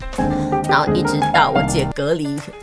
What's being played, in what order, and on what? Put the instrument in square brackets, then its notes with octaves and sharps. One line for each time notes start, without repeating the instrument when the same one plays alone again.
[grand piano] D#2 D3 G#3 C4 G#5
G4
G4
D#2 D3 G#3 C4 G#4
A#4
G#5
F5
G5
C2 C3 D#3 A#3 F5